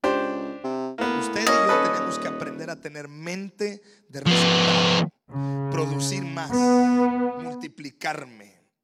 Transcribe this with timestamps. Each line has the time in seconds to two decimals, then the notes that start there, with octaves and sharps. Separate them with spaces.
0.04 C#2 D4 G4 C5
0.64 C3
0.98 A2 A#3 B3
1.47 A#3 C#4 D#5
1.69 D#1 C#4 A4 B4
4.26 F3 B3
5.32 C#3
6.52 B3